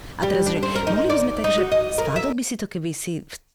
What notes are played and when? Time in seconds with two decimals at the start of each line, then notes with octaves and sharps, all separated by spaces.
0.23 G3
0.46 D4
0.63 C4
0.76 A#4
0.87 D#4
1.10 D5
1.44 D#4
1.58 F#4
1.72 D#5
1.98 A#4
2.16 E5